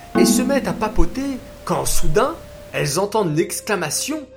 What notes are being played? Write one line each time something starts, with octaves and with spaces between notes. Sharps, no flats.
G3 G#3 A#3 B3 E4 A4